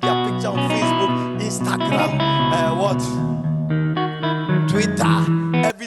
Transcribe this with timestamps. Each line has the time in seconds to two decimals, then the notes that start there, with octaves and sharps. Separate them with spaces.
0.03 B2 F#4
0.30 B1
0.55 B2 C#4
0.70 D#4
0.81 B2 E4
1.08 B2
1.34 B1
1.61 B2
1.80 E4
1.86 C#2
1.92 C#4
1.99 D#4
2.13 C#2
2.20 E4
2.40 B2
2.65 C#2
2.91 B2
3.17 D#2
3.44 D#2
3.70 D#3
3.96 D#3 F#4
4.23 D#3 E4
4.49 D#3 F#3
4.74 F#2 G#3
5.02 E3
5.27 E3
5.54 B3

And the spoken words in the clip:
their picture on Facebook, Instagram, uh, what, Twitter, Every